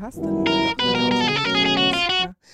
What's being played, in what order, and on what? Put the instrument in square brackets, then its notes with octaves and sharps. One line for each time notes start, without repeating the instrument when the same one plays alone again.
[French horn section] F#2 D#3 G3 B3 E4
[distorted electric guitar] A#4
[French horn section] B2 G3 B3 [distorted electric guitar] B4
[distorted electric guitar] A#4
A#4
A4
G#4
A4
[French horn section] B2 F#3 A3 C#4 [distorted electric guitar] A#4
[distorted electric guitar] G#4
G#4
F#4
F4
F#4